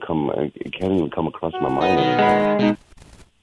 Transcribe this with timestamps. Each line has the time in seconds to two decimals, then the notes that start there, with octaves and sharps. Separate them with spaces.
1.53 F#4
1.81 B3 D#4
1.97 D#3
2.19 G#3 F#5 B5
2.59 B2 G#3 D#4